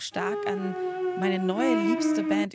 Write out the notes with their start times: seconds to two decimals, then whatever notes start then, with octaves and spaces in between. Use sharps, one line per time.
0.14 G#4
0.61 F#4
1.54 E4
2.01 D#4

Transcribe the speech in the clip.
stark an meine neue liebste Band